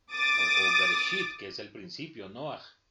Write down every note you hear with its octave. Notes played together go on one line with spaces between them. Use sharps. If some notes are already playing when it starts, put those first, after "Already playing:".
D6 D#6 A6